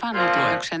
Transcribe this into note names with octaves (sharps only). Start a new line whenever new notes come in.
A#2 F3 C4 F4